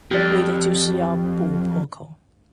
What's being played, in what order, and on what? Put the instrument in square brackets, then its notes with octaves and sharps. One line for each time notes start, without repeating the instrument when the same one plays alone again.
[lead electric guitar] F2 [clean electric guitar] G4 D5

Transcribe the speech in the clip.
为的就是要补破口。